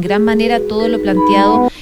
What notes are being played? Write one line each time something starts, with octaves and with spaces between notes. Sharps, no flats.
F#4 G#4
G#3
B4
F#4
D#4 B4
D#4
B5
G#3
F#5
B3